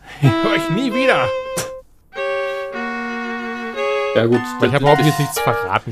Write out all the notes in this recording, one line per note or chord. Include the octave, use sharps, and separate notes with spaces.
E4
C5
G4 C#5
A#3 F#4
G#4 C#5
B3 A5 C6
F5 F#5 A#5 C6
A#4 D5 G#5